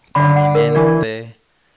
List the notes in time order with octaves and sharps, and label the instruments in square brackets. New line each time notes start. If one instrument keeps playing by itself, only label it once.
[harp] D3 [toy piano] B5
[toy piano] F#5
A#4
[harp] E3 [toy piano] D5